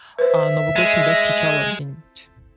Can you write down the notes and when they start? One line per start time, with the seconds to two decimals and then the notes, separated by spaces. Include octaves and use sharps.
0.19 B4 C5 E5
0.76 G#3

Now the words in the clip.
а Новый год всегда встречала где-нибудь